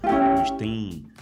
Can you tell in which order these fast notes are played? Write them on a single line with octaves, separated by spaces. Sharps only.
F4 G4 E4 C#4